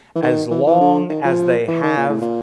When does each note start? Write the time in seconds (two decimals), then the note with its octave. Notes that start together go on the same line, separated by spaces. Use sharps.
0.15 E3
0.22 D#3
0.51 E3
0.67 E3
0.81 D3
1.09 D#3
1.25 F3
1.68 E3
1.83 D#3
1.97 A#2
2.09 A2
2.22 A#2